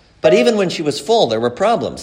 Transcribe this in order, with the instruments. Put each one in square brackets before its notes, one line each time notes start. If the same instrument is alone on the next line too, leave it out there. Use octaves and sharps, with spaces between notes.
[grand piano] D#5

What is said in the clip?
but even when she was full, there were problems.